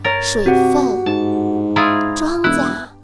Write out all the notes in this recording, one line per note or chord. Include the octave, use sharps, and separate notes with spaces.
A#4 C#5 A6
C3 F#4 G4 F#5
G#2 A5
E4 F4 G#4 A#5
E1 E4 F#6